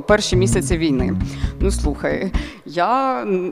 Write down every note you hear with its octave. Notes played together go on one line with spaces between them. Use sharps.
E3
A#2
C#3
D#3
F#2
C#2
C#3
A#1
D4
B3
D4